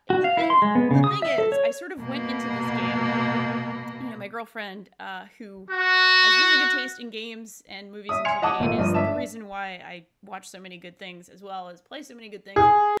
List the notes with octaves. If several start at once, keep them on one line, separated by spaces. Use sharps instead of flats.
F#4
F5
E4
C6
G#3
B3
C#3
D#6
E5
A4
C#5
B2 A#3
F#4
E5 D#6
G#5 C6 G#6 C#7 F7
D#5 F#5 A5 D6 D#6
G#1 A#2 A3 F5 D#7
G1 G2 F3 D4 D#5 D#7
G#2 D4 E5 A5 E7
G#4